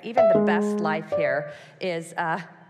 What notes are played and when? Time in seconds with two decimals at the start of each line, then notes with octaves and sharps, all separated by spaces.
0.17 E5
0.35 G#3
1.12 D5